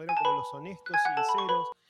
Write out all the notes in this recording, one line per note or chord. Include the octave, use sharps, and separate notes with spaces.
G#5
A5
B4 B5
F#6
G#5 G#6
F#5 F#6
A4 A5
B5
C#6
B4 B5